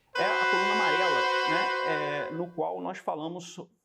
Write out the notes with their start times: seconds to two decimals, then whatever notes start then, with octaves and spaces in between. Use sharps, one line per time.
0.16 F#4 B4 C5